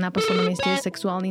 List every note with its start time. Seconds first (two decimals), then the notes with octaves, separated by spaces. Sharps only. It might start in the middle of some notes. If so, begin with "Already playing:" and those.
0.18 A4 A#4
0.60 C#5 G#5